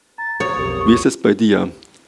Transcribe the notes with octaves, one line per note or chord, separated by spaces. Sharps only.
A#5 A6
C#5 D#6
B1 F2 G4 A#4
C#6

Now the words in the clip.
Wie ist es bei dir,